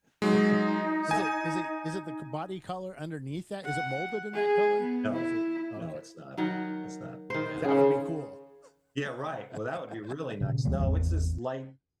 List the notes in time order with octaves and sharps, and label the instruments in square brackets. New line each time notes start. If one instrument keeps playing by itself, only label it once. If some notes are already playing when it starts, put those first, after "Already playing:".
[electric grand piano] F#3 G#3 [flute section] D#4
[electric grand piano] G#5
[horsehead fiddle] F#5
G#4
B3
E4
[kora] D#3 F#3 F#5
D#3 C5
[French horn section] C#3 [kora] G#4 C5
[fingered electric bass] A#2 C#3
D2 E3 G3 A#3
G#1 E2 C4